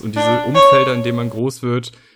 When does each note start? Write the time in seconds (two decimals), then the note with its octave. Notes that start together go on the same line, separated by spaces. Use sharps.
0.16 D4
0.55 C#5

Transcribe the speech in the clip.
und diese Umfelder, in denen man groß wird,